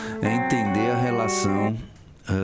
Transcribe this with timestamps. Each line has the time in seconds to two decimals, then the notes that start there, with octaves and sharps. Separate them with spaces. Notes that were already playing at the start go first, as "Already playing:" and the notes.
Already playing: A3
0.25 F#3 C4
0.66 F#3 F#4
1.07 G3 F#4
1.48 C4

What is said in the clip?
é entender a relação